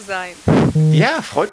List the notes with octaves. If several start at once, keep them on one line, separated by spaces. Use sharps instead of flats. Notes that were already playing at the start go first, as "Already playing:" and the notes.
D#3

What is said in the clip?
sein. Ja, freut